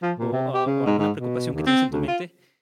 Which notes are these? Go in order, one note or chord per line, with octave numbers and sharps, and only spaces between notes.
F3
A#2
C3
G4
C#3
G#2
G#2
B2
D#2
C4
D2
F4